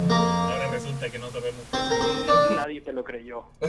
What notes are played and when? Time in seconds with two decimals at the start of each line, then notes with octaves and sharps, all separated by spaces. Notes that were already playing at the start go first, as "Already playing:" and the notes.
Already playing: F2 F3
0.10 A#3 A#4
1.73 C4 C5
1.91 A#4
2.01 C4 C5
2.28 D4 D5